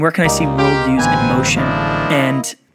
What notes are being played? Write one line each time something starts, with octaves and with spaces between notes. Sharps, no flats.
C#2 G3 A#3 D#4
F4 G4 F5
A1 D3 B3 C4 B4 C5 G#5
F3 G#3 D4 E4 D#5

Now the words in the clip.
Where can I see worldviews in motion? And